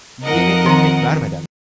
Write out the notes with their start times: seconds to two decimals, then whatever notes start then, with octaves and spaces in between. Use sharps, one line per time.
0.23 F2 D#4 A#4 D#5 F#5
0.66 D#3 C4 A#5